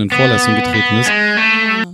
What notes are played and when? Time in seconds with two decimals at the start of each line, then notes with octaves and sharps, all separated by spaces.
0.12 B3
0.74 B3
1.06 G#3
1.37 A3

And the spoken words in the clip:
in Vorleistung getreten ist. Ah.